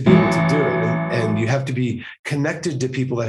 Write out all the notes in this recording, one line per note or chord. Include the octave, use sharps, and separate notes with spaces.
A1 F#3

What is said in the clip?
be able to do it and and you have to be connected to people that